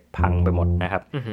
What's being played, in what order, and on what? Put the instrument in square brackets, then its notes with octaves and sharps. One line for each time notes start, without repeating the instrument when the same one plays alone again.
[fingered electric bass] F2